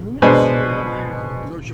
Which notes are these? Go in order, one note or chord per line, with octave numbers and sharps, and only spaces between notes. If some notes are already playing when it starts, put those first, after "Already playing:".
B2 G#3 D4 B4 C5 G#5